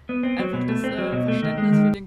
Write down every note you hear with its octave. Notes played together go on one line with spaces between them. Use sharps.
B3
C4
F#3
B2
A3
C4
F#3
B2
A3
D#3
G#3
D#3